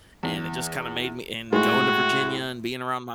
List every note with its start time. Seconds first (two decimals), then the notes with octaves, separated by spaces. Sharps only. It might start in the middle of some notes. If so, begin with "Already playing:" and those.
0.23 E2
1.52 A2 G#3 F#4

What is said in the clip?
and it just kind of made me and going to Virginia and being around my